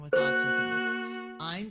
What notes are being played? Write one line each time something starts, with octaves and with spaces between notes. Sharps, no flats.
A#3 F#4 C5 F#6